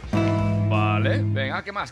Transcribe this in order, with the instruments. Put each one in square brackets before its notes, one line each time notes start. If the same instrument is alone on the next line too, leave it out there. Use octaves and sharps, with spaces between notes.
[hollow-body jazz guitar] G#2 E3 E4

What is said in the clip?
Vale. Venga, ¿qué más?